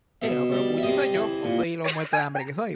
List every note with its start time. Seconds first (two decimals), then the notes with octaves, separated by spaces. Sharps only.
0.22 B2 E5
0.52 G3
0.78 E5
0.83 C3 D#5
1.14 E3
1.44 A#2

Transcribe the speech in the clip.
Sí, no, pero Bully soy yo, con todos los muertos de hambre que soy.